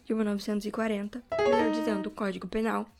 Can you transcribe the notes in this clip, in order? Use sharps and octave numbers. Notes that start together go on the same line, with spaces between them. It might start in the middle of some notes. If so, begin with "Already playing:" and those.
E5
G#4
C#5
A4
D#4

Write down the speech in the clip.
de 1940, melhor dizendo, o Código Penal.